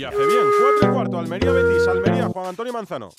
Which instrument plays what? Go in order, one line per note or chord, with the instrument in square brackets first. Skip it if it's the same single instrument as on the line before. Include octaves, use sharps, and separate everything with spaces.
[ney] G#4
[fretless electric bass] B2 G3
[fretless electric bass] F2 [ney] A#4
[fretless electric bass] A2 F3